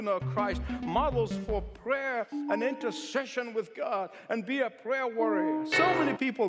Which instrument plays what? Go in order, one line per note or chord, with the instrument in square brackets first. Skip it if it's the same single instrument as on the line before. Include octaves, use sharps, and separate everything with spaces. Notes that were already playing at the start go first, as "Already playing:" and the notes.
[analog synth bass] C3
B3
C#2
B3
B3
A#1
C#3
G3
A#1
[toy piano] D4
A#5
C5
D#4
[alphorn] D#4
[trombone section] G#1 [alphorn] C3 [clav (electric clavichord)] F#4 A4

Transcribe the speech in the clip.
know Christ, models for prayer and intercession with God and be a prayer warrior. So many people